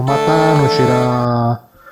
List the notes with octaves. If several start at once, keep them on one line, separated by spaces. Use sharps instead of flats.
D3 A3 A4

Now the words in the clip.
Matano, c'era